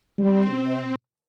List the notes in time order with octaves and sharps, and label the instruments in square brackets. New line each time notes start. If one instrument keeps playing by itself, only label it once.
[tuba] G3 [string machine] C4
[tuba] C4